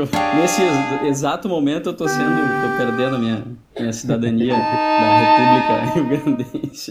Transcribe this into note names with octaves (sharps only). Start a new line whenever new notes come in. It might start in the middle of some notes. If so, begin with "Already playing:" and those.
D4 G4 G#4 C#5 F5
D3 B3 G4
G5 D6 D#6
D#4 A5